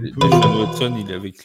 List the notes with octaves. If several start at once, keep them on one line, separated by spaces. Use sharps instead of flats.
B4
F4
B4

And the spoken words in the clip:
peu. Deshaun euh, Watson, il est avec